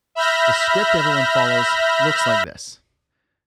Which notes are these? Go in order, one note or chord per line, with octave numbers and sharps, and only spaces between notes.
E5 B5 F6 G6 A#6